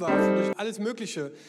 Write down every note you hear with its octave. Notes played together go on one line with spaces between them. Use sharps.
G3 C4 D#4 A4